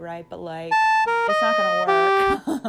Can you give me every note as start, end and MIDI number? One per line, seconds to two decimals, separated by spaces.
0.72 1.04 81
1.07 1.27 70
1.29 1.83 75
1.88 2.33 67